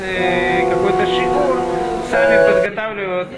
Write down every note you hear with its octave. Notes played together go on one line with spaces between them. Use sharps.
F3 B3 F#4
E3 C#5 F#6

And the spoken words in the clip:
э, какой-то шиур, сами подготавливают